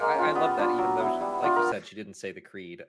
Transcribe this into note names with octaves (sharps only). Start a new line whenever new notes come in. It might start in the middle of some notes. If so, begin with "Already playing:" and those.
Already playing: G#3 A#3 A#4
C#4 F4
G3 B3 B4
B3 D4 F4
F#3
B3 E4
G3
B3 D4 F4
A#4